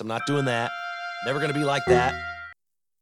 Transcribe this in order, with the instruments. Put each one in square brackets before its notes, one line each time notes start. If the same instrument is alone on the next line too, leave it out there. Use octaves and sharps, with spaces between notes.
[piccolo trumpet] F5 [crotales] E6 G6 D7
[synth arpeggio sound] E2 F#4 [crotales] F6 A#6 B6